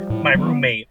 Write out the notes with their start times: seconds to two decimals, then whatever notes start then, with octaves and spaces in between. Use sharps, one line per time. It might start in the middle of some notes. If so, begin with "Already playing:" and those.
Already playing: F3 G3
0.10 A2
0.35 F#3 B3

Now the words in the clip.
my roommate.